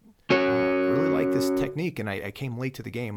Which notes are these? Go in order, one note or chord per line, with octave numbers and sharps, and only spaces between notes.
C#4 F#4 C#5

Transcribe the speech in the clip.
uh, really like this technique, and I, I came late to the game.